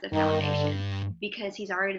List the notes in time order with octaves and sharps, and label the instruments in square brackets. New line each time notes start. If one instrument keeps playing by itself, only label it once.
[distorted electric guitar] G2 [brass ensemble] D#3
[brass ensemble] D3